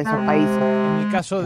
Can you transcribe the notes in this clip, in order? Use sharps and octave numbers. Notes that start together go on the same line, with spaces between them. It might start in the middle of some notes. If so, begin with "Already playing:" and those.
A3
C3 G#3
C3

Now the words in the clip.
esos países. En el caso de...